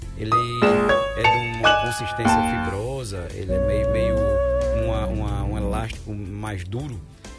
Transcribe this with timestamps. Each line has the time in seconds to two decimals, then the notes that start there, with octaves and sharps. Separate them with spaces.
0.32 D#6
0.62 A#1 G#3 E7
0.89 C#5 G#6
1.24 A5 C#7 F7
1.63 D#5 G#5 D6 F#6 E7 F#7
2.25 D#2 A5
3.49 B1 C#5